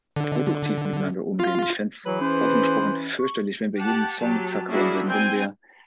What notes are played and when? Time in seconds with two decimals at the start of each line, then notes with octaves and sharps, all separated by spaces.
0.16 D3
1.40 F4
2.06 E3 F#3 G#4 B4
2.21 C#4 C5
3.19 C#6
3.77 G4 F#5 A5
4.19 F#3 G4 A5
4.68 A#3 C#4 D4 E4 F#4 G#4
5.06 C4 G5 G#5